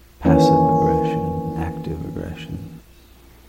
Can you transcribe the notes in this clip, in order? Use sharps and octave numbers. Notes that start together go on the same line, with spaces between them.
D#3 E3 A#3 C#4